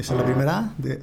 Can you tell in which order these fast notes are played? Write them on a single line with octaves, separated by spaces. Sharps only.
E2 B2 G#2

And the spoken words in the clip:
es la primera A de